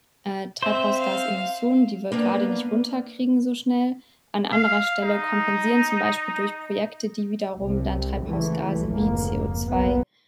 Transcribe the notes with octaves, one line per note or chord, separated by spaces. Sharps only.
C4 C5 E5
F5
A#3 B3 D4
F5
D#4
C2 C3
C#2 E3 A3
F1 C#2 G#2 A#3
B1 A#3 B3